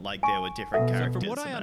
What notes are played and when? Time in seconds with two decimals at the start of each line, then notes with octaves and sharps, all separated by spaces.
0.23 G#5 C#6
0.74 B2 A4 E5 F#5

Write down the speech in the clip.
Like there were different characters. So from what I that.